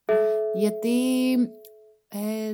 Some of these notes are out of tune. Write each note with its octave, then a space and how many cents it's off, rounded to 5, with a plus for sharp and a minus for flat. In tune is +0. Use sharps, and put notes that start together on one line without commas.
A4 -40 E5 +0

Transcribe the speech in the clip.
Ναι. γιατί ε,